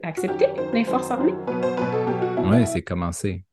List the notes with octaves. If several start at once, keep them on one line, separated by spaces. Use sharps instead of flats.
F#4
F#2 D#3 F#3 G4
F#2 D#3 F#3 C5
C5
F#2 D#3 F#3 C5
F#2 D#3 F#3
B2 F#3 B3 B4
C5
B2 F#3 B3 B4
A4
B2 F#3 B3 G4
F#4
B2 F#3 B3 E4
E4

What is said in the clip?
accepté dans les forces armées? Oui, c'est commencé.